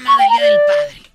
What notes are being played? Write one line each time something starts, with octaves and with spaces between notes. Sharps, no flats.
C#6
G5
A#5
D5